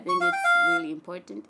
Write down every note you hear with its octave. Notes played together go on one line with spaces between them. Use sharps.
C#6
F5
G5
F5